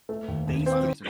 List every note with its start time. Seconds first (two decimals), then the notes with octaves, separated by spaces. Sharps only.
0.09 A3
0.28 D#2
0.47 D#2
0.66 C4